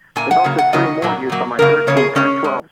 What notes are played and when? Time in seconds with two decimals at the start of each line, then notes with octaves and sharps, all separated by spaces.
0.16 A#2 A#3 G#5
0.31 F#5
0.44 C#3 F#3 A#3
0.58 F#5
0.73 C#3 F#3 A#3 D#5
1.02 A#2 F#3 A#3
1.30 A#2 F#3 A#3
1.59 F#2 C#3 A#3 A#4
1.87 F#2 C#3 A#3 C#5
1.97 G#4
2.15 C#3 G#3 C#4
2.44 G#3